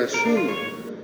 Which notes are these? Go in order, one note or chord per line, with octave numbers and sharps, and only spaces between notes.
A#4
D4
F4
C#5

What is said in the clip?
asuma